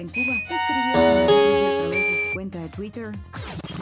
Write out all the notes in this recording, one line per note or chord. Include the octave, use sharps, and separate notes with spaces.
D#7
F#5 A#5
E2
C#4 G#4
D7